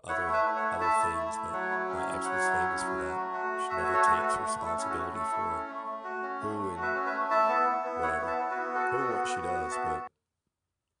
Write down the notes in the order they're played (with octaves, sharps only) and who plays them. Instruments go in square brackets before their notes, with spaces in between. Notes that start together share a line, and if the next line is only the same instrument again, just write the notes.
[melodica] E4 C#5 F#5
A3
B4 E5
E4
C#5 F#5
A3
E4 E5 A5
A3
E4
A3
F#3 C#5 F#5
E4
C#4
F#3
F#3 C#5 F#5
E4
C#4
F#3
F#4
A3
F#4
A3
F#4 E5
C#5
B4 E5
A3
A4 C#5
F#4
A4
F#4 B4
A3
A3
E4
A4
C#4
F#4
A3
A3 A4
E4
C#4
A3
A3
F#4
C#4
A3
A3
F#4
B4 E5
C#4
B4 E5
A3
E4 E5 A5
B3
E4
B3
E4 C#5 F#5
B3
E5 A5
E4
F#4 B4
B3
F#4 A4
B3
A4
F#4
F#4
B3
F#4
B3
E5 A5
F#4